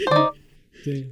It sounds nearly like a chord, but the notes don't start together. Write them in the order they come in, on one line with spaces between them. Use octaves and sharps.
C5 D5 D#4